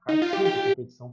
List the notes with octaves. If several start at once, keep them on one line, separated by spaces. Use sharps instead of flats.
D#4
F4
G4
G4